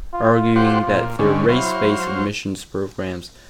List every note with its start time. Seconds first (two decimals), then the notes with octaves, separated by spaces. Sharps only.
0.13 F4
0.56 F4 G4 C5 F#5
0.87 A#2
1.19 D3 G3 G#3 C#4
1.49 F#3 E4 C5 F5